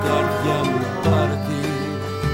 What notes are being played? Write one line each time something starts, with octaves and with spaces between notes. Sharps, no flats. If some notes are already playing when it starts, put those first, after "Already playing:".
Already playing: G#3
F4
B3
F4
F4
B3
F#3
F4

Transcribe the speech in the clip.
καρδιά μου πάρτι